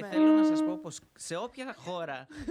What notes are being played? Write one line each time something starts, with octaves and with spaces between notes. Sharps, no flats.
D#4